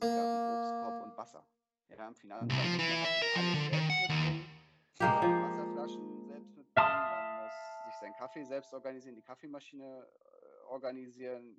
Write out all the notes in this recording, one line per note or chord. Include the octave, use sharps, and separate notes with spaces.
A#3
C2
F3
E3
E5
A#4
F3
D3
D#3
F#5
D#2
G#3 A#3 G4
F3
E5 F5 A5 C6 D#6